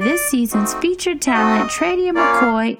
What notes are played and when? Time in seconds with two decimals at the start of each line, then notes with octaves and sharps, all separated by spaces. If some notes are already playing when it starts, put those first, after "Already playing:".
Already playing: D5
0.51 A3 C4 D#4 F#4
1.27 E5
1.34 A3 C4 D#4 F#4 D#5
2.15 A#3 C#4 F4 D5
2.36 F5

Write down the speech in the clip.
this season's featured talent, Tradia McCoy